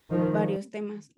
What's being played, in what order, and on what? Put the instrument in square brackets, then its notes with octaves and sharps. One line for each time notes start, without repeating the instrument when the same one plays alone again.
[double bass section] D#3 F3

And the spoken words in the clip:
varios temas.